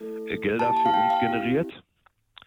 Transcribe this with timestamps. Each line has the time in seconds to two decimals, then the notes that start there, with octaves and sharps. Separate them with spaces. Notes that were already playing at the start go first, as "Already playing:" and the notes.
Already playing: A3 E4 A4
0.59 A#3 E4 G4 A5
0.77 A5
0.86 F5
0.94 G5
1.10 F5
1.28 C4 E4 G4